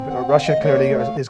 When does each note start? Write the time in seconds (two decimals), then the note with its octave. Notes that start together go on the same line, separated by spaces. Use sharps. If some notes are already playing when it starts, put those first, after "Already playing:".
Already playing: C4
0.10 F#5
0.28 F5
0.46 D#5
0.58 A3
0.63 A#3 C#5
0.87 A3
0.98 F5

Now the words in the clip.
Russia clearly is